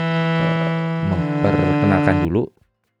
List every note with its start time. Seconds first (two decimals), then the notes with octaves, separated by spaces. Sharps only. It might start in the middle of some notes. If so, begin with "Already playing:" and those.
Already playing: E3
1.16 D3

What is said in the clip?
eh, memperkenalkan dulu